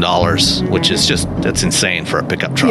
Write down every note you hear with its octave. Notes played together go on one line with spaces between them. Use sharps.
G2
C#4
C2
F#3
E3
G#3
E2
F#1
E2
E1